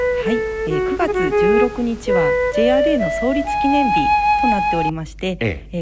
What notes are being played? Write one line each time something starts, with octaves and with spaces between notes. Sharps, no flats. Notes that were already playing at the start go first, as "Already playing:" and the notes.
Already playing: B4
A4
F#4
F#4
G#4
F#4
G#4
B4
D5
E5
G#5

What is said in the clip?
はい、えー、9月16日は JRA の創立記念日となっておりまして、ええ。